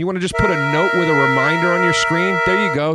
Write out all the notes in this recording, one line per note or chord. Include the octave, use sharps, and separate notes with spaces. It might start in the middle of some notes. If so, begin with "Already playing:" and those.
A#4 E5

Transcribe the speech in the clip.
You want to just put a note with a reminder on your screen? There you go.